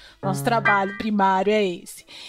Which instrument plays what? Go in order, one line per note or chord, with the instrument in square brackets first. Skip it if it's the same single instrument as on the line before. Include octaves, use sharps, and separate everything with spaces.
[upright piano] C#3
D6 G6 A#6 B6 D7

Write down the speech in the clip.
nosso trabalho primário é esse.